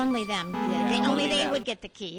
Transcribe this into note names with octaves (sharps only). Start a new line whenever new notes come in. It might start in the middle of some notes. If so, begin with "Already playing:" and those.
D6
G#3 A3 B3
G#3 B3
G3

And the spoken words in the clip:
Only them. Yeah, only they would get the key.